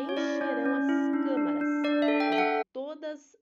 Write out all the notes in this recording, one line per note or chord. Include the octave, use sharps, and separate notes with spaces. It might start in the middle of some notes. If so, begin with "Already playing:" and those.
Already playing: C#4
C#5
E4 D5
C#4
C#4
E4
D4
D4
D4
D4 D5
E5
A4
G5
A4 E5
F#5